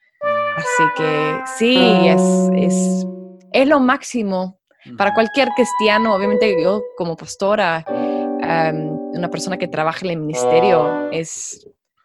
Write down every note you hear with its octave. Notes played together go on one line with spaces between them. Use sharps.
D5
B4
C4
F#3 F4
G#5
B5
B4
B3 D4 G4 C#5 D5 G5
B2
D4